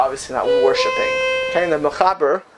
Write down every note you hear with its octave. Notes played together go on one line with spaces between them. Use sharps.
B4
C5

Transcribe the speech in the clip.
obviously not worshiping. Okay, and the Mechaber,